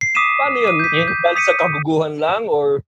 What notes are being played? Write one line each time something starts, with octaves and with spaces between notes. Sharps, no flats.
C7
D6 D#6 B6 C7 D#7 E7
D6 D#7
G6 B6
G6
D#6 B6 C#7 D#7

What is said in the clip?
paano yun? yun, Dahil sa kaguguhan lang or